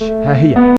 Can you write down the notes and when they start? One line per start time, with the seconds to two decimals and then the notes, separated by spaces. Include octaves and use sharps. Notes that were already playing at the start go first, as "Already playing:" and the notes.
Already playing: A3
0.56 B3